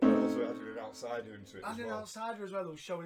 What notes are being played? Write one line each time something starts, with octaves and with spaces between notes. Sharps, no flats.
A3 C4 C#4 D#4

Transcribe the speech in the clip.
but also adding an outsider into it as And an outsider as well who's showing